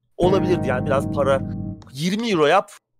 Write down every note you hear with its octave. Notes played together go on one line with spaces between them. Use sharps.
F#1 G#2 D#3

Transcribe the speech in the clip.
olabilirdi. Yani biraz para 20 euro yap